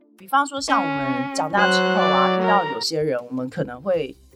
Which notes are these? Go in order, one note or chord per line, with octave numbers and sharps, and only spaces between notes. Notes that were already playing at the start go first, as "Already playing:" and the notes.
C#4
F#3 C5 F#6
D5
A#4 A#5